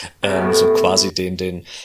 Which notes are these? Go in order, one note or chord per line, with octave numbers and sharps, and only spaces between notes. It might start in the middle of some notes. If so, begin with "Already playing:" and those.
C3
C#3
B2
A2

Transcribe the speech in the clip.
ähm, so quasi den, den,